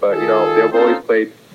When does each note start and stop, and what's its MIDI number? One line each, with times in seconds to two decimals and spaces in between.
0.10 0.67 51
0.10 0.67 65
0.10 0.67 68
0.10 0.67 69
0.72 0.95 60
0.72 0.95 61
0.72 0.95 63
0.72 0.95 65
0.72 0.95 69
0.72 0.95 72